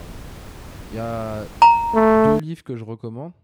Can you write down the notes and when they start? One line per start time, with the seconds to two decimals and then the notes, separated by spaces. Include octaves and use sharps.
1.62 A#5
1.95 A3